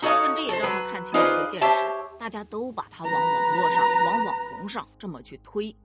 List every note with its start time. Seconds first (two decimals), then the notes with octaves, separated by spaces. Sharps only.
0.02 D#4 F#4 A4 C#5 D#5 F5
0.49 A4 C5
0.63 F#3 B4
1.14 D#4 F4 G#4 B4 C5 D5
1.61 G4 C5 C#5 E5 A5
3.04 B4 A#5